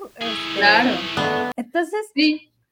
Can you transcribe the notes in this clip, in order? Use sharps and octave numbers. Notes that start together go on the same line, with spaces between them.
A3 E4 G#4
B4
G#3 A3 B3 D4 A4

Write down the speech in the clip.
Este, claro. Entonces, sí.